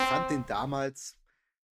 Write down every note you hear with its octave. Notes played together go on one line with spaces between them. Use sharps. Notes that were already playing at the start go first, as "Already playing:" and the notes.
Already playing: C4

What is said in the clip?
fand den damals,